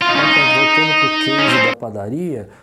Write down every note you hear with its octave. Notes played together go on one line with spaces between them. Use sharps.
F4
D#4
C#4
D#4
C#4
C4